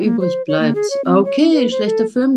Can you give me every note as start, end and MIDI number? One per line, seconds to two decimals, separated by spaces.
0.03 0.17 58
0.20 0.42 72
0.48 0.57 73
0.60 0.73 58
0.75 0.89 68
0.90 1.04 73
1.05 1.24 60
1.25 1.39 73
1.39 1.52 62
1.53 1.70 71
1.71 1.82 72
1.86 2.05 69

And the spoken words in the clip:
übrig bleibt. Okay, schlechter Film